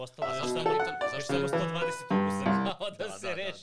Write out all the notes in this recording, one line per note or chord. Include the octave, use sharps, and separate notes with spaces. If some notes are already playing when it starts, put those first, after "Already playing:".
E5
B2
A4
F#5
D5
C#3
E3
B4
G2
C2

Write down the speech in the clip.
Ostalo A još, samo, bitan, još je... samo 120 ukusa kao da, da se da, reši.